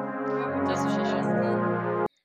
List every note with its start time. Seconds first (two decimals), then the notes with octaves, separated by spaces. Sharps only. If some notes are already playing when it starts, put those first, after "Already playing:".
Already playing: C#3 G#3 C4
0.46 F#2 C#3 G#3 C#4
1.18 A#2 F3 G#3